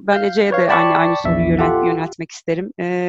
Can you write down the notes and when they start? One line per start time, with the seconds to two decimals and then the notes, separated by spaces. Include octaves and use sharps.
0.13 F5 G6
0.51 B4 C#5 F5
0.68 D5 G5 A5 B5 C#6 D6
1.24 A#1 E2 E5
1.59 F4 G4 A4 F#5